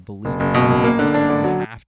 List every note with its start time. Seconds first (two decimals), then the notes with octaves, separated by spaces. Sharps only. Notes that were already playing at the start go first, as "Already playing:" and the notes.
0.25 F#1
0.40 F#1
0.54 B2
0.70 F#1
0.84 A#3
0.99 D3
1.14 D4
1.30 D3
1.44 F#3